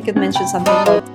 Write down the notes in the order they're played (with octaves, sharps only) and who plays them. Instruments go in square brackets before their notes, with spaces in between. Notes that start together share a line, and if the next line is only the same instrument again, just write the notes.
[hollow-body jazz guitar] B3 C#4 D4
C3 G5 B5
[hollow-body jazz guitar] G3 A5 B5 [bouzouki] D4 D#4
[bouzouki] G#3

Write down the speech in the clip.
could mention something called